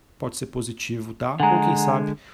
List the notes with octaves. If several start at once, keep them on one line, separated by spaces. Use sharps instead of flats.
D3 G#3 F#5 G#5 A#5